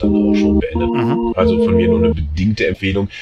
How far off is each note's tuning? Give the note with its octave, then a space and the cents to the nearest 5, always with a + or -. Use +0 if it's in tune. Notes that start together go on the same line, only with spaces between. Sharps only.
G#3 +0 D#4 +0 G4 -25
A#3 -5 F4 +0 A#5 +0
A3 +0 A#4 +15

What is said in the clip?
dann auch schon beendet. Mhm. Also von mir nur eine bedingte Empfehlung.